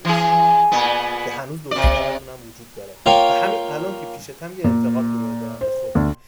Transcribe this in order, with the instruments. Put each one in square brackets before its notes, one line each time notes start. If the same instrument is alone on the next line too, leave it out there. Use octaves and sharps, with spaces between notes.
[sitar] E3 G#4
A#2 B3
C3 D5
[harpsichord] A#3 F4 C#5 F5 G5
[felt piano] A#2
C5
D2